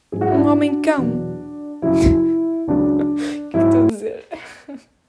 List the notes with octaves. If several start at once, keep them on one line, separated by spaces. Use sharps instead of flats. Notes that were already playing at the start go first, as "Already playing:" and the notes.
G#2 F#3 G#4
F#4
E4
D4 F#4
E2 B2 F#3
F#2 C#3 F#3 E4
C#2 C#3 F#3 D4
G#2 F#3 E4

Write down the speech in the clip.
um homem cão. o que, que estou a dizer?